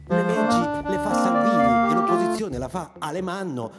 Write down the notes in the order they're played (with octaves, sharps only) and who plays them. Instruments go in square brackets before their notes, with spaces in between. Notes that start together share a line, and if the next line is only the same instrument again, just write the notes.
[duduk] F3 [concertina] C5
[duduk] F3
[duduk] A3 [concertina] D4
[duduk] A#3
[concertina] D4
D4
[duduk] A#3 [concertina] C4
[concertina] D5
F5
G4
[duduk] A3 [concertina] F4